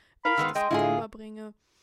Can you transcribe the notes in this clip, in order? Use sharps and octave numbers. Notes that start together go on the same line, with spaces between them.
A#4 F5 B5
D#3 G#3 B3 E6
G#3 D#5 G5
A2 D3 A3 E4 F4 G#4
F5